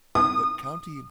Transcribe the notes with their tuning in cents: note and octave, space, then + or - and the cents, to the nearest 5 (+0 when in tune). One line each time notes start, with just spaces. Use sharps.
D#6 -30